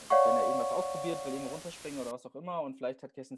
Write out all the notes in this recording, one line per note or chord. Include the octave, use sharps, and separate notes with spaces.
C#5 D5 F5 F#5 C#6